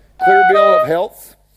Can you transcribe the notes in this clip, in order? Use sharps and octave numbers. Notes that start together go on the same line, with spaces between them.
F#5
D#5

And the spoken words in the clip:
clear bill of health